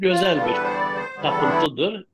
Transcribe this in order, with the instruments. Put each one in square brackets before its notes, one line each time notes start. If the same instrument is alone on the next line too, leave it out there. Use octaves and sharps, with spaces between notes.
[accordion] F4
E2 D3 G3 B3 F4
A4
B4
C5
D5
C5
E2 D3 G3 B3
A4
D4
E4